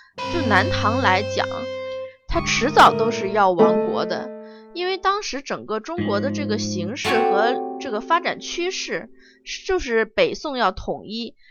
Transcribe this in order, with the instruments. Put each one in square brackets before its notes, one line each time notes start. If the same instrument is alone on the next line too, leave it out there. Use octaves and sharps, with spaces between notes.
[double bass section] G2 C4 [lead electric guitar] C5 B5
[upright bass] G#2 G#3 [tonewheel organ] D3 D#6 [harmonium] G4 [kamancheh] C#6
[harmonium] A#2 A3 [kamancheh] A#4
[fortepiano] A3 D#5
[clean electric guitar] G#2 F3
[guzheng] A3 C4 F#4 G4 C#5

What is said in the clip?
就南唐来讲，他迟早都是要亡国的，因为当时整个中国的这个形势和这个发展趋势，就是北宋要统一，